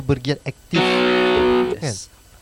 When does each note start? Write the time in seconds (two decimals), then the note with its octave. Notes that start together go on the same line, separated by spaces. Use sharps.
0.76 F#3 B3 F#4